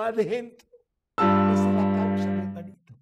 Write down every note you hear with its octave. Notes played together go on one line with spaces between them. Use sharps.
G2 G3 F4 A5 E6